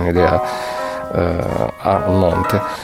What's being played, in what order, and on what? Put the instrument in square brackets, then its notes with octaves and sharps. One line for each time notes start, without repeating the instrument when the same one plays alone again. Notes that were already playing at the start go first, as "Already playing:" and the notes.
[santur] F#3 D#5 B5 C6
C4
C#5 A#5
G#3 D#5
C#4 A#4 B4
D4 D#4 D#5 E5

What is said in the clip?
un'idea a monte,